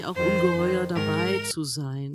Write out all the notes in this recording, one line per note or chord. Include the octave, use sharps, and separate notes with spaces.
F2 D#3 C5
F2 D#3
G#2 D#3 A#4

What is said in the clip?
ja. auch ungeheuer dabei zu sein.